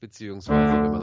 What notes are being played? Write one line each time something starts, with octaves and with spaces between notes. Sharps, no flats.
D2 D3